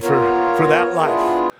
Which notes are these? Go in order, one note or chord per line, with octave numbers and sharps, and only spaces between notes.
B3 F4 A#4 C#5
B3 D4 E4 F4 G#4